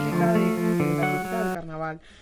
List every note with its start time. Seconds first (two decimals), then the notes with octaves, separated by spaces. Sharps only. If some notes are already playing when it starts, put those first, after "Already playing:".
Already playing: D3 F5
0.12 F3
0.35 A3
0.57 F3
0.80 D3
1.02 F#3 F#5
1.25 F#3